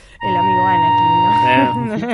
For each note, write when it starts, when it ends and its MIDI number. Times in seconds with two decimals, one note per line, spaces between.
0.22 1.89 43
0.22 1.89 46
0.22 1.89 82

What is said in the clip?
el amigo Anakin, ¿no? Eh,